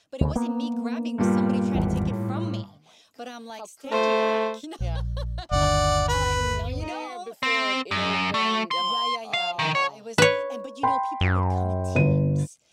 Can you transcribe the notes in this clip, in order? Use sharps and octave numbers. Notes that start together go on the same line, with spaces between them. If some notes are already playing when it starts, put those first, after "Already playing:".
D2 C#3
A#3 B3
G2 A#2 G3
G#1 E2
A2
A3 C5
A#1
G1 D#2 D3 D5 F#5
B4
D#4
C4
F#2
A3
C6
F5
D#3
C#5
B4 C#5
G5 B5 C6
F#2
G1 D#7